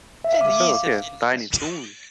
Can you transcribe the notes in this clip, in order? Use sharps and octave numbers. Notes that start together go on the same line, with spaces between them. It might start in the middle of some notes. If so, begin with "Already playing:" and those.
E5
F5
D6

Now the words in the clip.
Felícia, Felícia. Tiny Toons?